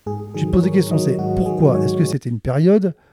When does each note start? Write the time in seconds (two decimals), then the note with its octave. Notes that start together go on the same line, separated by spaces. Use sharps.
0.06 G#2 G#4
0.34 D#3 F#3 G#4
0.53 C#5
0.62 G#2 A#4
0.90 D#3 F#3 D#5
1.18 G#2 F#4
1.46 D#3 F#3 G#4
1.74 G#2 C#5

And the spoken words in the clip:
tu te poses des questions, c'est pourquoi? Est-ce que c'était une période?